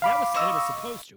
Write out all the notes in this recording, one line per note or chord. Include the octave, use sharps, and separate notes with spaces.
F5 B5 D6
D#5 C#6 E6